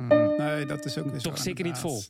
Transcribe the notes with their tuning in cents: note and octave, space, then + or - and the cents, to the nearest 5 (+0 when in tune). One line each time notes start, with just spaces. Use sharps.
D4 +20 D5 +45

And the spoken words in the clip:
Mm, Nee, dat is ook weer Toch zo, zeker niet vol.